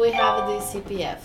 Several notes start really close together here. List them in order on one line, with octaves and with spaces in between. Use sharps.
G5 F#5 C5 D6 B5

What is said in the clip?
we have the CPF.